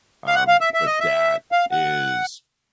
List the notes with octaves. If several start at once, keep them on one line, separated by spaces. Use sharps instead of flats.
F5
F#5
F5
E5
E5
D#5
E5
F5
F#5